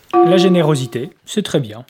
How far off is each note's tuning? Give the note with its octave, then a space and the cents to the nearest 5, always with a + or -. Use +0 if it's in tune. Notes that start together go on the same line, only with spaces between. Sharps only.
F4 -20 F#5 -35